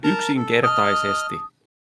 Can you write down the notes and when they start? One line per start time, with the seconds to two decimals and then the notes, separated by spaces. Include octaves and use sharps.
0.04 A#4 A5 A#5
0.36 A4
0.63 D#5 A5 D#6 F6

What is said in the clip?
yksinkertaisesti